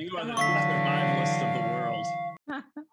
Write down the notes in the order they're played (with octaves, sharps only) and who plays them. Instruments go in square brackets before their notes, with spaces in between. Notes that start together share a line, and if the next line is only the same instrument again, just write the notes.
[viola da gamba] D3 E3 F#3 [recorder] F5 [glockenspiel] C#6 B6